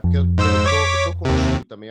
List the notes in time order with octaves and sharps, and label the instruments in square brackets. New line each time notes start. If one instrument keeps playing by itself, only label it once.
[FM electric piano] F2
[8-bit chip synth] G#2 C5 E6
C#5 D6 B6
D#2 C3